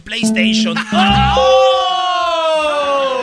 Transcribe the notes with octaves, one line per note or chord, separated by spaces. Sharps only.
A3
G#3
C2
C5